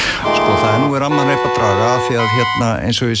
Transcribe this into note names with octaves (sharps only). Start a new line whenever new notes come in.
A#2 D#3 G#3 A3 C6 D6
F#4 B4 A5
F#5 B5 C6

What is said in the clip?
sko það er nú er að mann reypa draga því að hérna eins og ég